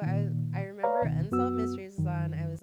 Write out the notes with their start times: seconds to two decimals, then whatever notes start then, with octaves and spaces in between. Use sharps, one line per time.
0.02 A#2 D#3
0.83 B4 C#5 D5 F5 A#5
1.02 C#2 B2 D#3
1.31 F#2 B3 F#4 E6
1.98 F#2 D#3